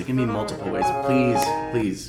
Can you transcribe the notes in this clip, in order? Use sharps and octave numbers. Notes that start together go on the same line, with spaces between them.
G#3
A#3
G#3
D#3
C#3
D#3
C#3
F#3 G#5
C#3
C#3
G#5
D#3 A#5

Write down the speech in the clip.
It can be multiple ways. Please, please.